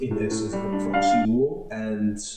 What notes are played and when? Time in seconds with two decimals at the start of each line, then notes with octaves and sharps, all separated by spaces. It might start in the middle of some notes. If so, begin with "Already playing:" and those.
0.11 A2
0.31 A2
0.53 G3
0.72 D4
0.93 D4 F5